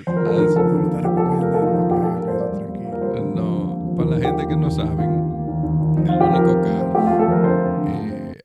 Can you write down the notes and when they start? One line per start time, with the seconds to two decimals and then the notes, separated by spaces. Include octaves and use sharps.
0.07 F2 C5
0.17 A#4
0.23 F2 A4
0.37 D#3 A#4
0.56 F2 A4
0.73 D#3
0.88 A#3
1.05 F2 G4
1.17 A4
1.22 F2
1.29 A4
1.38 A#3 A#4
1.54 A#3 A4
1.62 D#4
1.66 F4
1.71 F2
1.79 F4
1.87 F2 G4
2.03 A#3 A4
2.16 A#3 A#4
2.28 C5
2.36 G3 D5
2.52 G3
2.69 A#3
2.85 A#3
2.92 A#4
3.01 G3 C5
3.18 D3
3.34 F2
3.51 D3
3.68 A#3
3.84 F2
4.00 D#2 A#4
4.16 D#3
4.25 G4
4.33 A#3
4.50 D#2
4.65 D#2
4.82 D#2
4.98 D#2 F4
5.15 D#2
5.30 A#3
5.47 D#2
5.63 D#2
5.80 D#2
5.96 F2 D#4
6.08 C4 F4
6.21 G4
6.29 F2 A#4
6.46 C4
6.62 A3
6.78 C4
6.95 A3 G4
7.07 A3 F4
7.19 A4
7.28 F2 A#4
7.44 D3 C5
7.60 C4
7.77 D3
7.93 A3
8.09 C4